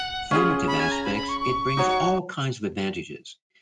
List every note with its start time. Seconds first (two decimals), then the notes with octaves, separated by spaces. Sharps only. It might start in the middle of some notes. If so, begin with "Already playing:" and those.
Already playing: F#5
0.31 C#4 F4 G#4
0.67 B5
0.80 G#5
0.92 A#5
1.04 B5
1.16 B5
1.29 C#6
1.40 C#6
1.77 D#4 F#4 C#5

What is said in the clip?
formative aspects, it brings all kinds of advantages.